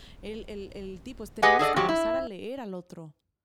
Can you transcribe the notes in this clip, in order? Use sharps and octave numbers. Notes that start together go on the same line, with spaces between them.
G4 G#4 B4 D#5 F#5 G#5
G#4 A4 D5 D#5
G#2 F3 F#3 F#4 G4
E4